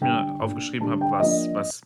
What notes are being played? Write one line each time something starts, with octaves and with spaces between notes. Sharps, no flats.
D3 G3 D4 G5
A#2 A3 D4
D3 G3 D4 A5
G5
F3 A#3 D4 D#5